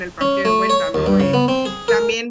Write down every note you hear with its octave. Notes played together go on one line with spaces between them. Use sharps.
C#4
A3
C#5
D#2
G2
C#3
B3
C4
G#4
A#4